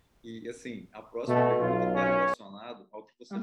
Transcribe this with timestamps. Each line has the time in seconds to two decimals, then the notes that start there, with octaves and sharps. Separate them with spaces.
1.28 B2 A3
1.60 B1 F4
1.95 C#4